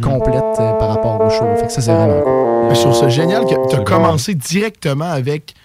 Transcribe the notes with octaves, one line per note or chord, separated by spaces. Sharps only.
A3
A3
A3
A3
A#3
E3
D3
C3
A#2
C3
E3